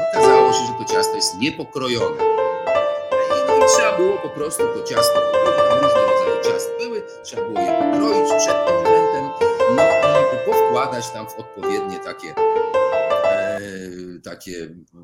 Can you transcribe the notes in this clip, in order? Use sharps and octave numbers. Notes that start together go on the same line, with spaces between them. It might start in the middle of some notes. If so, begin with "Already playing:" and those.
Already playing: E5
A4
G4
A4
A4
A#4
A4
C5
E5
D5
C5
D5
A4
C5
D5
A#4
D5
D5
C5
D5
D5
D5
D5
C5
C5
A#4
A#4
A#4
F4
E4
D4
D4
A4
E5
D5
C5
A4
A#4
C5
E5
E5
D5
C5
A4
G4
A4
A#4
C5
E5
D5
E5